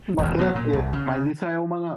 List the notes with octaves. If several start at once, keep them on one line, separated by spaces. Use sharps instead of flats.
E1 D2
B2 F#3
A#2
C2
C#3